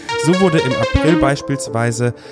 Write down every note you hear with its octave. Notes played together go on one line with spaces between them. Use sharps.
A#4
C#5
A#4
C#5
C5
C#4
D#4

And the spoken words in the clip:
So wurde im April beispielsweise